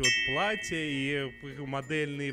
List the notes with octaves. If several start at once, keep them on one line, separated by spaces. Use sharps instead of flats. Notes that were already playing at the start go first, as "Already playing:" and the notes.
A#6 B6 C#7 E7 G7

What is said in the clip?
вот платья, и модельные